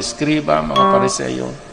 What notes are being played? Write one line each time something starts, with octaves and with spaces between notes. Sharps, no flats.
G3 C#6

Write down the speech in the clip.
eskriba, mga pariseyo,